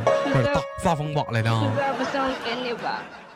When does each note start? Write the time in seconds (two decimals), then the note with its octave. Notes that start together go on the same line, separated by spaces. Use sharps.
0.07 C#5 D#5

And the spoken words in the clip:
不是大大风刮来的。实在不行给你吧。